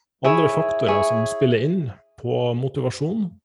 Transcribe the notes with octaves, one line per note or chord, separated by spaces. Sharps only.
E4 G#4 C#5 E5
E4 G#4 C#5 E5